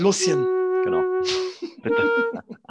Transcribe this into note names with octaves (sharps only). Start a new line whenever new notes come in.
F#4
A#4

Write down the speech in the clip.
Lustigem. genau. Bitte.